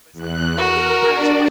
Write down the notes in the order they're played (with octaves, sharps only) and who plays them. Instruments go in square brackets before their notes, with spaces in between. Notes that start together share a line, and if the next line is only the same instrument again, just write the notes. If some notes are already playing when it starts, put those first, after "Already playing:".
[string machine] E2 F#6
[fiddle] F#4 [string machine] A#4
[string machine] D4 D5